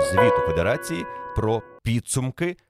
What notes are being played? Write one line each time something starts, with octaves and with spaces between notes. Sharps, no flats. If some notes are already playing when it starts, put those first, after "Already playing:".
Already playing: C#5
B4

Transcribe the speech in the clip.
звіту Федерації про підсумки